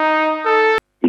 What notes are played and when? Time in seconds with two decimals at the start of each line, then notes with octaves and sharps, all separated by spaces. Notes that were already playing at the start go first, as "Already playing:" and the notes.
Already playing: D#4
0.46 A4